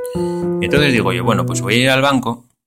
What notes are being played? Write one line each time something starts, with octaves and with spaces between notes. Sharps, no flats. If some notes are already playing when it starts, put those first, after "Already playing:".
Already playing: B4
F3
F3
B4
B2
B2
E4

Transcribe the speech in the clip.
Y entonces digo yo, bueno, pues voy a ir al banco